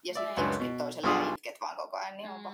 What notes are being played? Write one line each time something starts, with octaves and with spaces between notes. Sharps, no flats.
D5 E5
C#2 F#2 D4 B4
B2
B1 G3 D4 F4 G#4 D#6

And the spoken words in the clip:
Ja sitten Niin. tiuskit toiselle ja itket vaan koko ajan, niin onpa Mm.